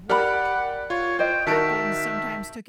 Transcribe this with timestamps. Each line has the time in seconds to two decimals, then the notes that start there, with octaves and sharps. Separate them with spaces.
0.09 G4 A#4 D5 F#5 B5
0.90 F4 C#5
1.19 C5 D#5 G5
1.47 D#3 F#4 A#4 E5 A5 D7